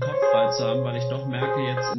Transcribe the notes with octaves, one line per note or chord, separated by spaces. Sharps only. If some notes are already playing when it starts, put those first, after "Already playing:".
C5
C#5
G#4 C5
G#4 C5
G#4 C5